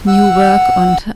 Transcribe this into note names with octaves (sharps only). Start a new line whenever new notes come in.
F#5 E6